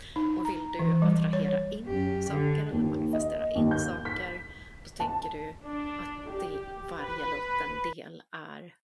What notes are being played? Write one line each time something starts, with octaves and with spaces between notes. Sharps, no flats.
D#4
A#5
E3
G3
C#5
F#2 G4
D3
D#2
D#5
D#2
G6
B6
A5
D4
G4
B4